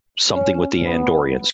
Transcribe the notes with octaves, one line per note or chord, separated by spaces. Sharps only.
C#4
B3